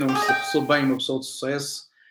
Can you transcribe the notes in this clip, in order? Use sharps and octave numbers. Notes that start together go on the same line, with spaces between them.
G4
G#4
D#5
G5